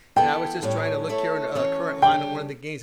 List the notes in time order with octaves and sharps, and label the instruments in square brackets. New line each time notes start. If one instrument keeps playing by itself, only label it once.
[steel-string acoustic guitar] E3 B3 E4 A4 [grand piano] G5
[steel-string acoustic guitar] A2 G3 C#4
A3 E4 A4 C#5
E3 A3 C#4 F#4 C#5
[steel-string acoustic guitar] C#3 G3 D4 G4 [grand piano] G5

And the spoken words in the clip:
And I was just trying to look here in a current line on one of the games